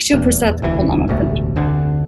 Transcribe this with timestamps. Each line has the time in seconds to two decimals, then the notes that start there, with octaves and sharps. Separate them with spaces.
0.13 D#1 E2
0.62 E1 D2 G#2 E3
1.08 E1 A1 D2 A3
1.56 F1 D2 D3